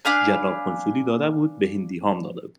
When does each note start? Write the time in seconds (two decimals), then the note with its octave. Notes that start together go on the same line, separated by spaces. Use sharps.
0.05 D4 B4 F5 G#5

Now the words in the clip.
جنرال قنصولی داده بود به هندی هم داده بود.